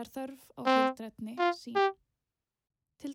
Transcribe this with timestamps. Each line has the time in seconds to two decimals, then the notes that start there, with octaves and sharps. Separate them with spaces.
0.66 C4
1.39 F4
1.76 G4